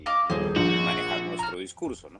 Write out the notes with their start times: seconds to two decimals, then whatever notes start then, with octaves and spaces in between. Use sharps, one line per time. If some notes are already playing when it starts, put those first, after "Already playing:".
0.06 D#5 F5 D6
0.30 D#1 G#4 C5
0.56 A#1 F#4
1.39 A#5 F6